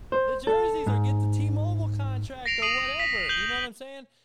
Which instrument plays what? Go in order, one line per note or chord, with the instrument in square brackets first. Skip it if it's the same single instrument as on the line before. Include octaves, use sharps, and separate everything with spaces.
[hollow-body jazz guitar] C5
A4
G#2
[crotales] A#6 C7 D7 F7
D#6 C7 D#7 F7 F#7
B6
G6 F#7 G7